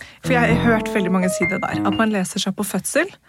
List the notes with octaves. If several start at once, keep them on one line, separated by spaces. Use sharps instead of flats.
E2
F1
A3
D#5
C7
G#2
F7